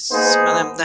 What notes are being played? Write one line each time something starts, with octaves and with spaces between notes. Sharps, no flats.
A#3 B3 D#4 G#4 C5